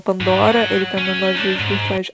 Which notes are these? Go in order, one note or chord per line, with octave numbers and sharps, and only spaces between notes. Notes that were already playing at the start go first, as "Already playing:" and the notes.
G#2
C#5 F#5
C#4
D4 D#4
G#2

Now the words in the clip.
Pandora. Ele tá nas lojas virtuais